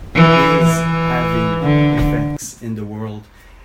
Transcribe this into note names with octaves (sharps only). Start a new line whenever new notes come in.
E3
E3
D3